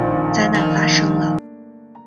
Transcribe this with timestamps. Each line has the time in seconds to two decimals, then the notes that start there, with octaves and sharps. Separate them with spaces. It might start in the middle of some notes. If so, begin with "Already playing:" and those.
Already playing: A#1 A#2 D#3 F3 C4
0.55 D#3